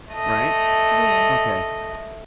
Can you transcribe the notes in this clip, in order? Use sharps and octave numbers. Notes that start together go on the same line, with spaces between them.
A3 D#5